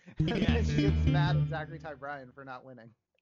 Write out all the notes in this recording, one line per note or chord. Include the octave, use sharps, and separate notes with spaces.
D#3
F3
G3
A3
D#2 A#3
D3
D4
D#2
D3 C4
D3